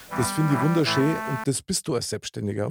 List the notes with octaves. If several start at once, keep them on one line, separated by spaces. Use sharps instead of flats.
E2 E3 G3
A2 E3
A2 E3 A3